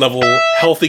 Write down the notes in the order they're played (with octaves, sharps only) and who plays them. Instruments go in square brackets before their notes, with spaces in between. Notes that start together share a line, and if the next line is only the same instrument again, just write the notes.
[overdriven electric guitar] E5